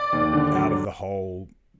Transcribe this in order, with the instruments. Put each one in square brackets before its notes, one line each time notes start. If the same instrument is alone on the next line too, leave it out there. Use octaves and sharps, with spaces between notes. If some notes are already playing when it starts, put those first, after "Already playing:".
Already playing: [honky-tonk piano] D5
[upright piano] D#2
D3
F#3